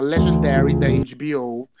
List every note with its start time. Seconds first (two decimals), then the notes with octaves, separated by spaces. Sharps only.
0.16 D2 E3
0.55 C#3 F3
0.88 A#2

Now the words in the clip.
Legendary da HBO.